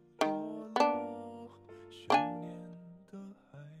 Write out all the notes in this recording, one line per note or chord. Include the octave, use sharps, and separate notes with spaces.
D#3
B3 D4
A#3 D4 G#5